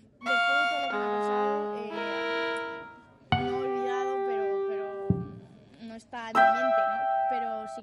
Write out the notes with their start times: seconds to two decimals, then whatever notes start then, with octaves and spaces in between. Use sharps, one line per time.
0.23 F5 C#6
0.92 G#3
1.90 E4 A#4
3.32 G4 F#5
6.35 E5 G5 E6